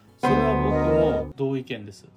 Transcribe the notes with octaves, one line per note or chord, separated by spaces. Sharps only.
D2 B3 C5
A#4 D#5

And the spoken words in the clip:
それは僕も同意見です。